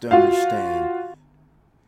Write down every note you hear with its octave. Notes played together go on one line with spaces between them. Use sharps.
F4 F#4 F5